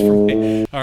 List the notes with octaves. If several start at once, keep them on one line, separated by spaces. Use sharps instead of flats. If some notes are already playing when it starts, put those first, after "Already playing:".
Already playing: G#2
A2